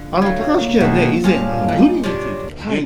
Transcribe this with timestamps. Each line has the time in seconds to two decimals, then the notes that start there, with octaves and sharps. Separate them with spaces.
0.22 F#3 A3 F5 G5 G#6
0.58 A#3
0.81 B2 D#3 G#3 E4
1.24 G2 F3 G#4 C#5 F5 G#5 A5
1.69 G#3 D#4
2.04 C3 D4 F4 C#5 D5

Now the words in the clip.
あの高橋記者で以前あの、はい。ブリについてもはい。